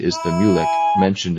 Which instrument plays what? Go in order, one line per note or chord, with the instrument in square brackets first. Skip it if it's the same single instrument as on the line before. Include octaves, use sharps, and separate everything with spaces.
[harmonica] E4
[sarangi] G#5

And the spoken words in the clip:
is the Mulek mentioned